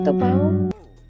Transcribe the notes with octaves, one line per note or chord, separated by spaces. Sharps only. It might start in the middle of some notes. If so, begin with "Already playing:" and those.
Already playing: F#3 F#4
G2